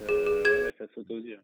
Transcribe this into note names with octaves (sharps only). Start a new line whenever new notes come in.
G#4
G#4
G#4 G#6